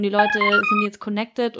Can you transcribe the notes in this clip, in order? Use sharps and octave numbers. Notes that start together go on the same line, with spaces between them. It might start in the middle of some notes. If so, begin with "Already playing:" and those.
G#5
G#5
C6
F6
D#6